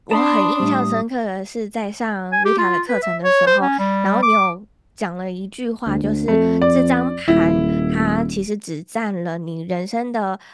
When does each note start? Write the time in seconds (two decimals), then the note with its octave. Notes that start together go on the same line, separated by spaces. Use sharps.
0.11 D4 A5 B5 C6 D#6
0.60 A2 G3
2.32 G#5
2.45 G4
2.58 F4
2.89 B4
3.03 E5
3.24 C#5
3.47 C5
3.62 C#4
3.79 G3
4.22 D6
5.86 D2
6.03 D2
6.28 F2 A3
6.62 D5
7.28 D#1 E4